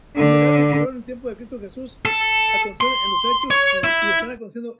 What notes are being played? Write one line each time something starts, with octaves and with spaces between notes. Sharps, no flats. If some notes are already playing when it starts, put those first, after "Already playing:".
D3
A4
C6
C#5
E4